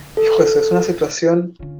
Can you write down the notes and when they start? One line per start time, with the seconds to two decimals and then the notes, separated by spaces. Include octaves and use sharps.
0.17 A4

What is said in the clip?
hijo, eso es una situación